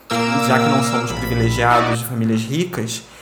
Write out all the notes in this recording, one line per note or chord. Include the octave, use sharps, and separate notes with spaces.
A#2 A#3 A#4 D6 E6
A#1 B5
D#4 E4 F#4 D5